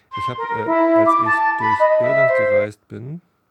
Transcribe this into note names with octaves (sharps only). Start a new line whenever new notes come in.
C6
A#4
E4
D6
A5
B5
D#5
E5
C5